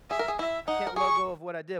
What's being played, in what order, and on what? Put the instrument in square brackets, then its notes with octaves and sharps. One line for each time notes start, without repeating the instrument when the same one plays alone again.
[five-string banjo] G#4 [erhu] E5
[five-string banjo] A#4
G#4
[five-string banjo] E4 [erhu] E5
[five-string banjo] D#4 [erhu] F#5
[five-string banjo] A#4
[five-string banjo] G#4 [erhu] C#6